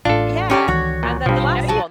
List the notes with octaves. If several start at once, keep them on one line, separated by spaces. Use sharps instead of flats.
A1 A2 D4 F4 A4
C#4 G4 C#5
C#2 D#3 E3 F#4 C#5
A#2
A#1 G2 B2 F3
F#3 A5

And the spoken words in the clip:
Yeah. And then the last you one.